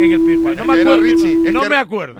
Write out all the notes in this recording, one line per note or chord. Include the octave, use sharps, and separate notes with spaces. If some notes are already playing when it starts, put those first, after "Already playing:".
Already playing: E4
E4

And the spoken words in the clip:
en el Pijuán. No me acuerdo. Richie. No me acuerdo.